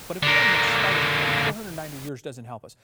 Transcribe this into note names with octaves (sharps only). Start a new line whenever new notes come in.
D3 A#3